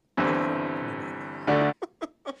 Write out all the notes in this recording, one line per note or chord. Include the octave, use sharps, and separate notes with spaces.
G1 G2 E3 C4 E4
D2 D3 A3 D4